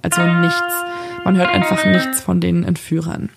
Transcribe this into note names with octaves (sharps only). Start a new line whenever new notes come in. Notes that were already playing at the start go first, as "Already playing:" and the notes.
F4
D#4
F4
F4
D#4
D#4
C4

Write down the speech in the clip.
Also nichts. Man hört einfach nichts von den Entführern.